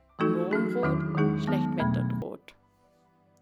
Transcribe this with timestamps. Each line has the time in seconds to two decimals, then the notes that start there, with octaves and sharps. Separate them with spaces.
0.19 E3 A3 D#4 F#4 A4
0.51 F#3 C#4 G#4
0.83 E2 D#3 F#3 C#4 E4
1.15 D#3 G#3 D#4 G#4
1.47 D#3 F#3 B3
1.79 E2 B2 F#3 A3